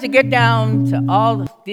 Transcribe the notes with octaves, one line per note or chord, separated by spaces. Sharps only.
C#4
B2
B2
B2
C#4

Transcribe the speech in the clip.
to get down to all, the,